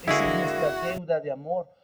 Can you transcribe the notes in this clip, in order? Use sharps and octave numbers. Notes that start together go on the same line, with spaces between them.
D3 G#3 A#3 E4 F#4 G#4 E5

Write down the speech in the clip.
Esa es nuestra deuda de amor.